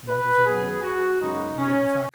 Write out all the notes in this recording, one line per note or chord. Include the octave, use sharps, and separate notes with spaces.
B4
F#2 F#3 B3 G#4
F#4
F#2 C#3 G#3 B3 D#4
C#4